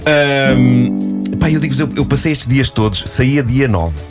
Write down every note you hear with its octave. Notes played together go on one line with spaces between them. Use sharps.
G3 B3 D4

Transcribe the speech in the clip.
Ahm, pá, eu digo-vos, eu, eu passei estes dias todos, saía dia 9,